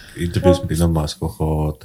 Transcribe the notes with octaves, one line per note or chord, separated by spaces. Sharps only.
C#4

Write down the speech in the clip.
interviews met Elon Musk gehad.